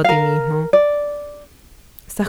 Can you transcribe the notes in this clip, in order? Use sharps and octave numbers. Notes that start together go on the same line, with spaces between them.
A#4 F5
D5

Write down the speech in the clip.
a ti mismo. Estás